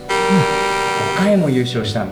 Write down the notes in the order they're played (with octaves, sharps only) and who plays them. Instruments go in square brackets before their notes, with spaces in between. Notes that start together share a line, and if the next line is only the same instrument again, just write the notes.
[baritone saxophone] G3 [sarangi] A#4